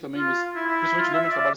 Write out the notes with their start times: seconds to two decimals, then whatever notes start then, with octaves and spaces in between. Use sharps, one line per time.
0.17 F4
0.56 E4
0.67 E4
0.98 F4
1.14 E5
1.30 D5